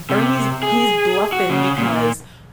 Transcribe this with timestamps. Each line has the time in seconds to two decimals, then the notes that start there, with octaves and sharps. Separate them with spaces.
0.10 C3
0.63 G#4
1.32 F#4
1.50 C#3
1.78 A#2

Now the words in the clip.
Bernie's Yeah. he's bluffing because